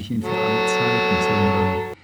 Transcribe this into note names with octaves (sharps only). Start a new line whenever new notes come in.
F#3 A4